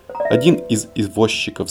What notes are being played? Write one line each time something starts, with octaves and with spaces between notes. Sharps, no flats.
C5
A#5
D5
E5
B4